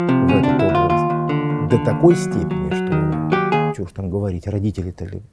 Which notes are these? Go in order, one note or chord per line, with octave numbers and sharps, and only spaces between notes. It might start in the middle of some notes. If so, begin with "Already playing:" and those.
Already playing: F3
C3
D2 C#4
D4
D2
E4
D2
F4
D#2 F4
D#2
D3
D#2
D3
D#2
F#3
D#2
F#3
F#3
D#3
D#2
F#3 G4
D#2 G#4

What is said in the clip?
в этот образ до такой степени, что, что уж там говорить, родители-то